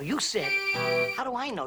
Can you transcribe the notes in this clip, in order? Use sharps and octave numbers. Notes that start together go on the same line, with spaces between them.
G4 D7
B2 E3 G3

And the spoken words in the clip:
You said it. How do I know?